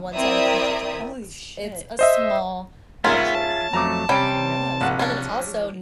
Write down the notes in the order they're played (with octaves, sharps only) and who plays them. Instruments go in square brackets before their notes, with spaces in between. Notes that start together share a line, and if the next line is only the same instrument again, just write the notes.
[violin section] C4 E4 A#4 D5 E5 D#6
[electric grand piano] C5 D#5 E5
[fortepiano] G#2 A#4 C6 [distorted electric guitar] B3 [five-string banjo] C#4 [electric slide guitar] F4 G#4 E5
[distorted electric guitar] A5
[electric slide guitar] F2 F#3 A3 [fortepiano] A#5 D6
[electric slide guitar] C3 G5 [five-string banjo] G3 C#4 B5
[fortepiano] A#1 F#5
[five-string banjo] C#4 D4